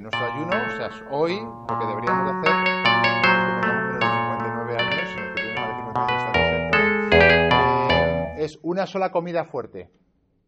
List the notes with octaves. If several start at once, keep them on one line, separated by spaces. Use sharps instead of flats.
A#2 D5
A3 C#5
A3
A#2
A#2
F#3
F#3 C#5
C#5
A#2 D5
C#5
F#3 C5
A3
A#2 C#5
A3
F#3 D5
D5
C#5
A3 C5
C#5
B2 D5
B2
B4
E2 A#4
G#3 A4
E2 G#4
G4
G#4
B2 D5
E2 D5